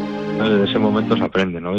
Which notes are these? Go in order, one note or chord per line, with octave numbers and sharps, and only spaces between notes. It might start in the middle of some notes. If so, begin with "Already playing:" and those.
Already playing: D#3 G#3 D4 G#4 C5
A#2 G#3 C4
A#2 G3 A#3 D4